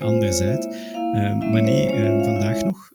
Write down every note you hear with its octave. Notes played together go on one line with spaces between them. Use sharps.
G#3 C4 F4 C5
C#5
A#3 E4 E5
A#3 E4 F5
G3 A#3 C#4 E4 E5
C#5
C5
C#5
G#3 C#4 F4 C#5
E5
F5
C#5
G#3 E4 E5